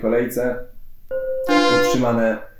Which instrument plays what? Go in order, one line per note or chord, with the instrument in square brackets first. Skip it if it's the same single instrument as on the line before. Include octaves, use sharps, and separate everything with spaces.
[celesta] C5
[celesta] D4 B4 C7 [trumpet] F4